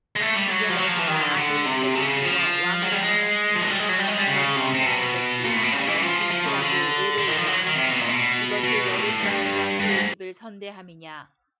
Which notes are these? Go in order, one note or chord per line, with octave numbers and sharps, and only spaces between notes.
G#3
A3
G3
F#3
F3
F#3
F3
E3
D#3
D3
D3
C3
C#3
F3
F#3
G3
G#3
F3
F#3
G3
G#3
F#3
G3
G#3
G3
C#3
C3
C3
B2
A#2
A2
B2
C#3
E3
F3
F3
C#3
D3
D3
D#3
F3
F#3
D#3
C3
B2
A#2
B2
B2
A#2
A2
G2
G2
G#2